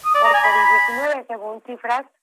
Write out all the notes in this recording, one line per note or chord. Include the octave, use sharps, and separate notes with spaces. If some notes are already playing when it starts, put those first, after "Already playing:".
D#6
D5
A#5
G#5
B5